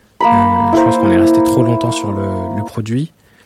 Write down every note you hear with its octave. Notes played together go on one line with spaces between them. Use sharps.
A#3 A#4 B5
E4 A#4 C5